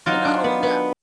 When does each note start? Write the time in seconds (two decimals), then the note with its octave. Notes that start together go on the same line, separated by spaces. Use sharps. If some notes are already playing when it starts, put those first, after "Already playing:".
0.06 F#3 D#4 F4
0.25 D4
0.44 B3
0.63 B3